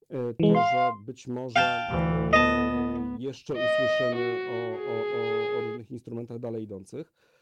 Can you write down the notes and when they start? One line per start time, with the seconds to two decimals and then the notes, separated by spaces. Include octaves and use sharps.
0.40 E3 G#3
0.55 F5 C6
1.56 F5 G5 A5
1.88 D2 E3
2.33 B3 D#5 A5
3.57 D#5
4.16 F#4
4.76 G#4